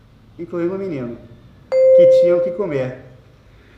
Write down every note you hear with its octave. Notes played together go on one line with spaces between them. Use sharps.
C5